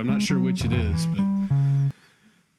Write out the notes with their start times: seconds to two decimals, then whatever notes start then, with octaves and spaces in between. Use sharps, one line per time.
0.09 G#3
0.30 F#3
0.60 E1
0.77 E2
0.93 E3
1.19 G3
1.50 C#3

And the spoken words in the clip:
I'm not sure which it is, but